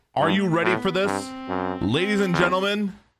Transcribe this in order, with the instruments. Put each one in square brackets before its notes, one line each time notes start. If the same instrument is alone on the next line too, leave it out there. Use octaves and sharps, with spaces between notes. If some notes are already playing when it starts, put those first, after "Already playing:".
[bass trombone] G2 [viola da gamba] A3
[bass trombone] A2 [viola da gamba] B3
[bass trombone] G2 [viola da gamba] C4
[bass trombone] F#2
[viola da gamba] C4
[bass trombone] E2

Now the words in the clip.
Are you ready for this? Ladies and gentlemen,